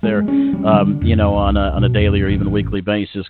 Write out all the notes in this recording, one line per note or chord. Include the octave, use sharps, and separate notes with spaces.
G#3
C#4
G3
D3
F2
C2
B2
F2
A1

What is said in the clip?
there, um, you know, on a, on a daily or even weekly basis.